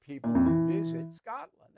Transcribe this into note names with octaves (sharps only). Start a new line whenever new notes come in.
A#2
F2
E3